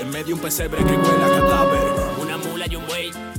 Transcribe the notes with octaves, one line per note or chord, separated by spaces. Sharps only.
D3 E3 F#3 G3 C#4 C#5